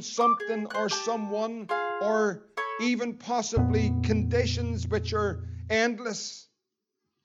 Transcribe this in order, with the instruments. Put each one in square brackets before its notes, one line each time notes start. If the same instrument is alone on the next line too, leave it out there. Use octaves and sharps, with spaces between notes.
[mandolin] D5 D6
G#4
C5 F#6
G4 A5
F4 G#4 F5
A4 C#5 B5
[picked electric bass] F2 A#2 B3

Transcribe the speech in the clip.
something or someone or even possibly conditions which are endless.